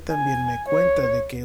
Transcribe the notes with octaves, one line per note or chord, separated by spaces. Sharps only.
G#5
C#5